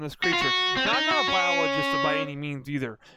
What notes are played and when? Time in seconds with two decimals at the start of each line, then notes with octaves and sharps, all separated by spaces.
0.24 F#4
0.33 F4
0.42 F#4
0.77 C4
0.86 C#4
0.93 D#4
1.11 F#4
1.28 C#4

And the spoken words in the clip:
this creature. Now, I'm not a biologist by any means either,